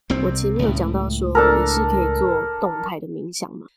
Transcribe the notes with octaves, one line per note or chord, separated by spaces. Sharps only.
C2 C3 C4
C#2 A2
D4 A4 A#4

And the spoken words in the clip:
我前面有讲到说，也是可以做动态的冥想嘛。